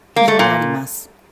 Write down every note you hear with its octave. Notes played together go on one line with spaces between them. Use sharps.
A#3
A3
A#2